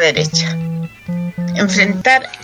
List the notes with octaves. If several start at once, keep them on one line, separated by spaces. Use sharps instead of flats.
D#3
E3
F3
F3
F#3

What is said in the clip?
derecha, enfrentar